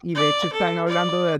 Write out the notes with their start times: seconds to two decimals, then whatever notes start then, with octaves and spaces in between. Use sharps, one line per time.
0.15 D5
0.53 A4
0.88 D5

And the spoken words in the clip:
y de hecho están hablando de